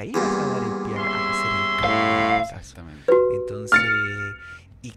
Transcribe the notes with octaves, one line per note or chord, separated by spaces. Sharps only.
E2 G2 A#2
C#4 E5 C6
A2 F5
F#4 G4 B4
F6 A6 C#7